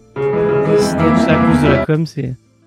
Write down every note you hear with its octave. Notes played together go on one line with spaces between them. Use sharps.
C#3
E3 G#3
C#3
E3 G#3
F2
E3 A#3 E4
F2
E3 A#3 E4
E2
C3 G3 C#4 E4